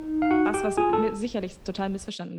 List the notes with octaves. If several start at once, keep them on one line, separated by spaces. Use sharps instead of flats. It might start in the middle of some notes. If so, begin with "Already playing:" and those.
Already playing: D#4
F5
F#4 F#5
G4 G5
F4 G#4 G#5
A4 A5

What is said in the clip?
was, was sicherlich total missverstanden